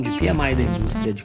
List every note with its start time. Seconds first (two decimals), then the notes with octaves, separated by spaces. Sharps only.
0.05 D4
0.21 D#2
0.38 E1
0.52 D2
0.67 F3
0.80 D#1
0.95 A3